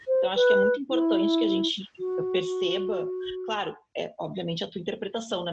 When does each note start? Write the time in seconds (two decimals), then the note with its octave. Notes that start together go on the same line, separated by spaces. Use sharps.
0.07 C5
0.35 B4
0.90 E4
1.99 F#4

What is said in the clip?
Então, acho que é muito importante que a gente perceba, claro, é obviamente a tua interpretação, né?